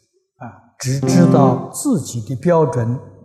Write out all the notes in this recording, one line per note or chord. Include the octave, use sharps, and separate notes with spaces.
C3 F3 G3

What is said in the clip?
啊，只知道自己的标准